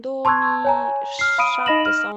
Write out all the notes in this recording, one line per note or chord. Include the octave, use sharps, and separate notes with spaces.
A5 C6 C#6 E6 F#6 G#6
C#5 G#5 A#5
F6 C7
F5 B5 D#6 D7 D#7
D#4 D#5 B5 A#6 E7 F#7
F6